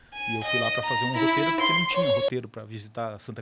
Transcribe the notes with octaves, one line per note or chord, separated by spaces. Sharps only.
G#5
D#5
A#5
E4
C6
C#5